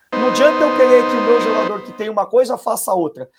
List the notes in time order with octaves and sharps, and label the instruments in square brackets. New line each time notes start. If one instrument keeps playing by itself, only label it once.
[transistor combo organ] B3 D#4 C5